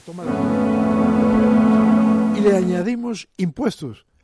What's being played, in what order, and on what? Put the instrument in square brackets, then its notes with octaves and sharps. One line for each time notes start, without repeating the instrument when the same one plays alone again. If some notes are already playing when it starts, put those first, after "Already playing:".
[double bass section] G#1 F2 G#2 A3 B3 C#4